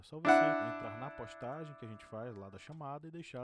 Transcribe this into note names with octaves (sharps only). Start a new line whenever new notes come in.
D4 E4 F#5